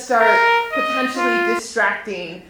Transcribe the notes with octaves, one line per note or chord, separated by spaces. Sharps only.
A#4
D#5
F4